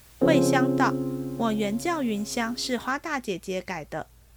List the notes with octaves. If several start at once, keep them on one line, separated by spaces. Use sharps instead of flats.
C#3 F3 C4 C#4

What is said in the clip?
慧香道：“我原叫云香，是花大姐姐改的。”